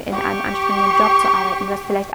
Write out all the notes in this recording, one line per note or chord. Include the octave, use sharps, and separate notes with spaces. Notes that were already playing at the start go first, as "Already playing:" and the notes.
G4 C#6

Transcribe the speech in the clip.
in einem anstrengenden Job zu arbeiten, du hast vielleicht